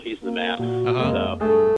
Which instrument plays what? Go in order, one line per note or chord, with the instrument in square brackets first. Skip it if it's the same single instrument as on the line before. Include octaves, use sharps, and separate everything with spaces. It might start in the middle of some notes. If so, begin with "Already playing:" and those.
[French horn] A#3
[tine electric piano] A#2 [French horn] F#4
[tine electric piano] F2 G#3 [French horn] A#3
[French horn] G2 [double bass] A3 [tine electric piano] G#4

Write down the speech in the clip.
He's the man. Uh-huh. So,